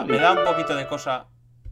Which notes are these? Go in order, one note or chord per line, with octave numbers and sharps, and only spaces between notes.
A4
F#5
F4
D5
E5